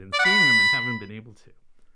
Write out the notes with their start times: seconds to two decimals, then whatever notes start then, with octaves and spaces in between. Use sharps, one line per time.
0.13 D5
0.19 F#5
0.25 B5